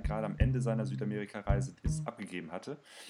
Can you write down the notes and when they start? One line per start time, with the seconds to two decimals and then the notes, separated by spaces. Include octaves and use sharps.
0.04 D#3
0.41 C3
1.49 C3
1.85 D#3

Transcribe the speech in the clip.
gerade am Ende seiner Südamerika-Reise das abgegeben hatte.